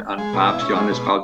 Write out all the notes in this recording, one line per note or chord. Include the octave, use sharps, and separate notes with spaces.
G#3
B2
E4
C#4
G#3
B2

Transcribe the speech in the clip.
an Papst Johannes Paul